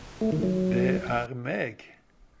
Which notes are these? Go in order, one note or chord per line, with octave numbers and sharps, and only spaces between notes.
A3
D#3
F#3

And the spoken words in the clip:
Det er meg.